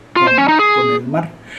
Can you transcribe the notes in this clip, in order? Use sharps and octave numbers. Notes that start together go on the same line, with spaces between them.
F4
C5
C#4
D#4
G#4